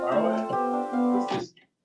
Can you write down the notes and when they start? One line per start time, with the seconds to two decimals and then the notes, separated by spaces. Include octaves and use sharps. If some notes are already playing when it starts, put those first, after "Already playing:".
Already playing: C4 F4
0.12 A3 C5
0.33 A4
0.52 B3 G4
0.73 D4
0.92 B3 F5
1.13 B4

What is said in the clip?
Far away. What's this